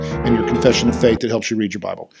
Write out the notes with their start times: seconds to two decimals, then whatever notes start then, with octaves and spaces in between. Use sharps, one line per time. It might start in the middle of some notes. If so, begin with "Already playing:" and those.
Already playing: D#2 D#3 C#5
0.11 C#2
0.24 G#4
0.29 F3 A4
0.43 G#4
0.49 D#2
0.55 A4
0.68 G3
0.87 E2